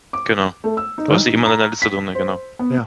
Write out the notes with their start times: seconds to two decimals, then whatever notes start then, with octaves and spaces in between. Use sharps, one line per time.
0.13 D6
0.64 A3
0.77 E6
0.98 D#4
1.45 A#5
1.82 B6
2.15 C5
2.59 B3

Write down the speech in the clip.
Genau. Du ja? hast die immer in der Liste drin, genau. Ja.